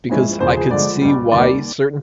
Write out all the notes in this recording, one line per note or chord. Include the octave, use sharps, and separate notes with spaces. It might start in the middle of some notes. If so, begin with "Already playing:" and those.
G#2 F3 G#3 C#4 E4
E2 C#3 F3 C5
G#4
G2 D3 F3 G#3 D5
C#2 B2 G3
D#2 D#3 G3 D5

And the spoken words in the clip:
because I could see why certain